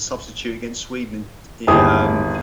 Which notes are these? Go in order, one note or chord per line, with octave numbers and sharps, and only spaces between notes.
G1 D#2 E4 G4 G#4 D#6